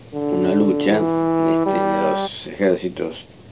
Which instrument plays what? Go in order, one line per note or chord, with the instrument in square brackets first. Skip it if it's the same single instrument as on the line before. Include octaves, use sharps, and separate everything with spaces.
[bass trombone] D3
E3
G3